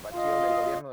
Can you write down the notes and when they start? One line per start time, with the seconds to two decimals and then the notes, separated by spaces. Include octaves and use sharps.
0.13 F4 D#5